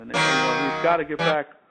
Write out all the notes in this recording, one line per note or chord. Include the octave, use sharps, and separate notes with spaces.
D#3 F#3 A#3
E3 G3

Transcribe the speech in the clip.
And, you know, he's got to get back